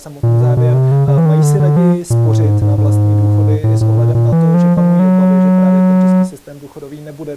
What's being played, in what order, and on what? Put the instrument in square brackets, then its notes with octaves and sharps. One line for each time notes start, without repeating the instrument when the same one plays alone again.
[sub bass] A#2
B2
B2
C3
C#3
C#3
E3
D#3
D3
D3
F3
A#2
A2
G#2
G#2
G#2
A2
A2
A#2
A#2
E3
F3
F3
F#3